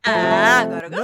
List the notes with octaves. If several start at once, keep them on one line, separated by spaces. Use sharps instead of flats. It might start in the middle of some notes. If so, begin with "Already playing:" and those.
A3
F3
C3
A3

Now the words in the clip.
Ah, agora eu gostei.